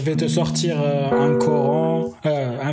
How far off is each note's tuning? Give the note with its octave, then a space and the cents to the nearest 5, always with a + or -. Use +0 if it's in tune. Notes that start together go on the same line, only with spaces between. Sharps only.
D#3 +0 A#3 +0
A#3 +0 G4 -30 B4 -30